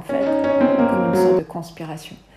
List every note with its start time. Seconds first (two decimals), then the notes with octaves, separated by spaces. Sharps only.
0.09 C#4
0.27 D#4
0.44 C#4
0.61 C4
0.79 A#3
1.13 F#3